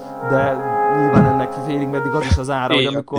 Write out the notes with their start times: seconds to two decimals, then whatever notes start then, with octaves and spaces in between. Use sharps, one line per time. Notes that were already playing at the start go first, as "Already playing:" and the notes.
Already playing: C#3 G#3 C4
0.20 A#4
0.55 G#4
1.92 A#4